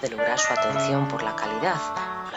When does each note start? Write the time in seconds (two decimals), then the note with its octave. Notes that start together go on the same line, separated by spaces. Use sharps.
0.18 D4 D5
0.38 D#5
0.44 D4
0.57 E5
0.70 C#3
0.75 E5
0.95 D4
1.20 E3
1.46 D4
1.71 A3
1.96 F#3